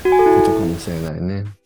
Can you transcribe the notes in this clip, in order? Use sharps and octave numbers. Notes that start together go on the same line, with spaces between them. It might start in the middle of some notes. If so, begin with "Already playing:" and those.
F#4
G#5
A4
E4